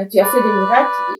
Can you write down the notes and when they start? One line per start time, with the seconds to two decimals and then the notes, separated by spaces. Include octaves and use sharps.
0.22 B4 D5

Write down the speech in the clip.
Euh, tu as fait des miracles.